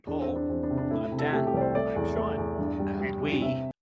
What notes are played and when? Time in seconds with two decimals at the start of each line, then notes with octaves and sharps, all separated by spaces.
0.07 E2 D4
0.22 C4
0.29 E2
0.36 D4
0.49 E2 C4
0.63 D4
0.70 C3
0.77 D4
0.91 A3 E4
1.05 E4
1.12 C3
1.19 A4
1.33 A3 G4
1.47 G4
1.54 C2 D5
1.61 C5
1.75 A3 D5
1.96 E2
2.17 A3
2.38 E2
2.59 G2
2.79 G3
3.01 G3
3.21 G2
3.42 C3 E5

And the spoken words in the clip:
Paul. I'm Dan. I'm Sean. And, And we we